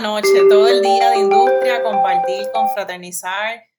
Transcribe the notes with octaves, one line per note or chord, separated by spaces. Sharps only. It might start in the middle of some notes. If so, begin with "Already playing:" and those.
G4 C7
G4
G4
D5
G5
G5
G4
G5
C5
C5
C5
G5
G5
C5
C5
G5